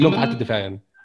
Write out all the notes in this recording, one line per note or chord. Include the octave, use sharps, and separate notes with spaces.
D3
F#3
G3
A#3